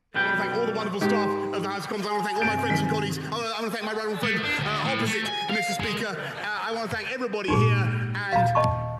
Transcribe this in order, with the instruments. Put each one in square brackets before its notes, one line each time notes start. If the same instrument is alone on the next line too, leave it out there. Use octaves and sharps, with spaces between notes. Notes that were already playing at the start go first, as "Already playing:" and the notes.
[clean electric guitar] B1 F#2 G3 B4 G5
[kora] G#2 G4
[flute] G#5
[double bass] G2 C3 [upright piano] G6 A6 D7
[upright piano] D#3 B6
[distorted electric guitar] A3
D4
D2
A2
A3
G#5
F5
G#3
[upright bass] G#1 A#2 [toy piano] D#4 G4 G#4
[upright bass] D#1 [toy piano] F5 A#5
[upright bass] D#1 [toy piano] D#5 A5 C#6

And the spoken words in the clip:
I want to thank all the wonderful staff of the House of Commons. I want to thank all my friends and colleagues. I want to thank my rival friend uh, opposite, Mr. Speaker. Uh, I want to thank everybody here and